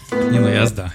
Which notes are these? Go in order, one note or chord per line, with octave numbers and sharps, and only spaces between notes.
A2 B3
G3